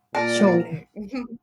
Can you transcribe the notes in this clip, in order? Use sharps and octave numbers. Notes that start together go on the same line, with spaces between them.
A#2 A#4 D5 A5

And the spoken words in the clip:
Show. Ok.